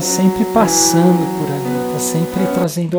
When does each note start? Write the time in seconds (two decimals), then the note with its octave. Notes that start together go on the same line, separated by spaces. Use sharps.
0.02 F#3
0.55 E3
1.10 F#3
1.65 B3
2.32 B3
2.37 C#4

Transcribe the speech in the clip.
sempre passando por ali, está sempre trazendo